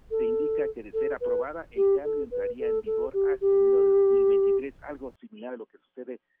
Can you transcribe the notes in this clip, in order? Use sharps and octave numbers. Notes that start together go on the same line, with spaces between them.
A4
A4
B4
G4
A4
B4
A4
A4
G4
G4